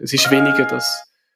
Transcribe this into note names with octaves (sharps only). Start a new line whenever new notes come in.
D#5
F5
G#5